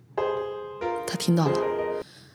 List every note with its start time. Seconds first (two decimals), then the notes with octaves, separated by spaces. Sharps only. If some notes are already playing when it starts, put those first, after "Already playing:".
0.17 G#4 C5
0.81 F4 A#4
1.46 F2 F3 G#3 G#4 C5
1.61 A#4 D#5
1.78 A#4 D#5